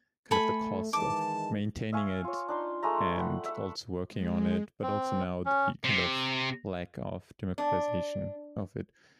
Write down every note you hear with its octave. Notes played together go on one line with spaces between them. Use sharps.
A3 A4 G#5 B5
D#3 E3 G#3 A5 D6
E5 F5 G#5 C#6
F4 C#5
D4 D#4 C6
G#3 A3 A#5
F#5 G5 B5
E5 F#5
G#3
C4
C#4
C3
D4